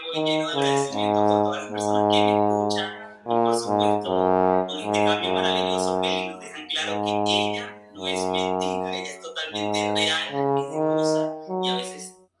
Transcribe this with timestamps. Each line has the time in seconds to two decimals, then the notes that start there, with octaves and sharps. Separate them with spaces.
0.15 D#3
0.54 C#3
0.93 G#2
1.71 G#2
3.28 A#2
3.67 G#2
4.06 F#2
4.84 G#2
5.23 F#2
6.80 G#2
7.97 F#2
9.53 G#2
10.32 C#3
10.71 D#3
11.49 F#3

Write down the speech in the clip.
voy lleno de agradecimiento con todas las personas que me escuchan y por supuesto con este cambio maravilloso Kelly nos dejan claro que ella no es mentira, ella es totalmente real, es de cosa y a veces